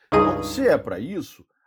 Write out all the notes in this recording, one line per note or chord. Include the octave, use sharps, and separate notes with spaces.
C#2 G2 D#4 G#4 D#7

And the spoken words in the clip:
Então, se é para isso,